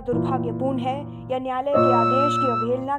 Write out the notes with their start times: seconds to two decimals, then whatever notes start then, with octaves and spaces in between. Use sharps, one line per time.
0.12 A#2 E3
1.74 A#2 C#5 D#5 E6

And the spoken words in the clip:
दुर्भाग्यपूर्ण है। यह न्यायालय के आदेश की अवहेलना